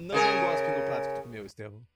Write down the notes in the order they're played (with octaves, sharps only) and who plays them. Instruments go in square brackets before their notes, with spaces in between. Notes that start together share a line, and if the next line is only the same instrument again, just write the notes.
[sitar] C#3 G#4 A#4